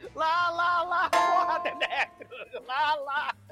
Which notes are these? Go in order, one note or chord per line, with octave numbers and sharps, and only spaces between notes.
E3 A3 A#3 F4